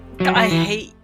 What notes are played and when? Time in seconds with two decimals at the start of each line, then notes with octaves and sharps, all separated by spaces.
0.20 F#3
0.36 F#3
0.51 E3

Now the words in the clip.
I hate.